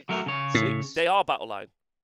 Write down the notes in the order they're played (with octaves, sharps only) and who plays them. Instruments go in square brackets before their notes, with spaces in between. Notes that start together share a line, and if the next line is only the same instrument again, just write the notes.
[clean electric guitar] F#3 A3 A#4
C#3 C#5
[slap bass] A2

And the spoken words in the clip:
each? Six. They are battle line.